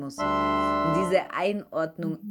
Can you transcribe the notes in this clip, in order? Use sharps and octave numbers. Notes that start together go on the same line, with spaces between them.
D2 G3 D4 E5 C6 E6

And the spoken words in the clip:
muss? Und diese Einordnung mhm.